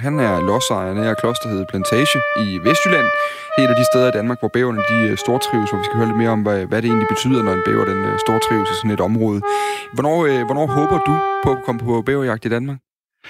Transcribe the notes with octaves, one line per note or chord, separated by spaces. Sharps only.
C5
D#5
D5
D5
D#5
D5
G#4
A4
A4
G#4
G#4
G4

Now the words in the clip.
Han er lodsejer af Klosterhed Plantage i Vestjylland. Det er et af de steder i Danmark, hvor bæverne de øh, stortrives, hvor vi skal høre lidt mere om, hvad, hvad det egentlig betyder, når en bæver den stortrives i sådan et område. Hvornår, hvornår håber du på at komme på bæverjagt i Danmark?